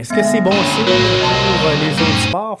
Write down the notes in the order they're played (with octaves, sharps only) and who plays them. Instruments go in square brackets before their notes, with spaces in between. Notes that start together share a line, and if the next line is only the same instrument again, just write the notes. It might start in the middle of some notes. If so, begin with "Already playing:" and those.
[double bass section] D3 G#3 [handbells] B3 E5 A#6
[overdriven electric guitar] G2 A#2 [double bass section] D3 C#4
[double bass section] A#1 A2 [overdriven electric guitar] F#3 A#3 [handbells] F#4 C#5 B5
[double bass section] C2 G3 [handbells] D#5 A5 C6
[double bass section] C#3 G3
[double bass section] F#2 A2 [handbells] A3 D#4 [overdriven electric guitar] C4 C#4